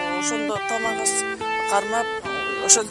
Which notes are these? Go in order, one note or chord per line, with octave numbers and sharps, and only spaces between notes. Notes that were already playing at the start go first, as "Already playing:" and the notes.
Already playing: D4
G4
A4
G4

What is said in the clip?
ошондо тамак аш кармап ошол